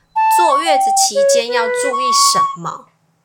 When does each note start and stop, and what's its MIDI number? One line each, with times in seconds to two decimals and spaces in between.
0.16 0.49 81
0.49 0.60 85
0.65 1.04 79
1.15 1.38 73
1.48 1.91 71
1.92 2.51 85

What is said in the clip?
坐月子期间要注意什么？